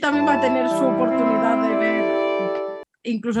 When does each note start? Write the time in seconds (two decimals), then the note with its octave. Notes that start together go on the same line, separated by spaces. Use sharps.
0.12 G2 E4 C#5 A5
0.70 E3 G3
1.10 C4
1.70 G4 A4 D5